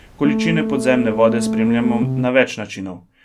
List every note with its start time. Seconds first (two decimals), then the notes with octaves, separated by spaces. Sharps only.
0.25 A3
1.67 A#3
1.85 A3
2.03 C3